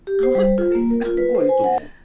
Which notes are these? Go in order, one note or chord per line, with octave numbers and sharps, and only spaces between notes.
G4
C5
G3
F4
A#3
A#4
F4
B4
C5
G#5
F#5